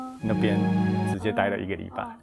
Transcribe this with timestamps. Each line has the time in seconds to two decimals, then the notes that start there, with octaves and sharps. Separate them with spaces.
0.16 G#2 D#3 F#3 G#5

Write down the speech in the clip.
那边直接待了一个礼拜。